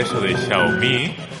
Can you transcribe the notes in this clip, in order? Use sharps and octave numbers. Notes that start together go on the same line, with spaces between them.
E6
B2 G3 D#6
G6
A2 F#3 F#6